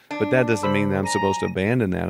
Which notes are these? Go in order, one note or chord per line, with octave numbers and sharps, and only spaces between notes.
D4 A5
C#3 C5 B5 E6
G#5 A#5 A#6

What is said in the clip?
but that doesn't mean that I'm supposed to abandon that.